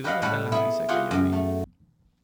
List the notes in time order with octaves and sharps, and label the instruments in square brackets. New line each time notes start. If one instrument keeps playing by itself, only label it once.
[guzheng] G4 B4 D5 D#5 F5 F#5
A2 G3 B4 F#5 A5
B3 E4 G#4
F4 G4 G#4 F#5
F#2
A3